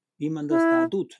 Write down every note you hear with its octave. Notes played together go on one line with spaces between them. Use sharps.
E4